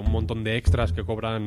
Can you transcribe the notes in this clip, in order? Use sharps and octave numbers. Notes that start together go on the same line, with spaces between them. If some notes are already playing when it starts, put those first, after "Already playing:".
E2
F2
E2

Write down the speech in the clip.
un montón de extras que cobran